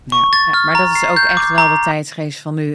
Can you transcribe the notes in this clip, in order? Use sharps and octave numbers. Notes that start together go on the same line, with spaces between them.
C#6
A6
F6
A#5
C7
G6
D6
A#5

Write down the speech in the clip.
Ja. Ja, maar dat is ook echt wel de tijdsgeest van nu.